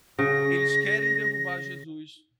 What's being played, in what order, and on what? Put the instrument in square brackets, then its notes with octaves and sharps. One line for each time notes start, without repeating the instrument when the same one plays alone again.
[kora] C#3 [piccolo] A#6